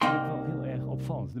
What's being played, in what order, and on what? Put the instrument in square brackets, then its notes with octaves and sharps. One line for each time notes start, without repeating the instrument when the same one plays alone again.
[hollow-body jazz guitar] C2 A#3 D#4 G5 C6